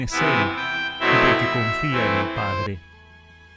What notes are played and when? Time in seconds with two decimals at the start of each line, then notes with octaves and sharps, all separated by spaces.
0.11 C3 E3 B3 E4
0.56 G5
1.00 B2 F#3 A3 C4 E4 E5
1.90 E3 A3 C4 E4
2.35 C5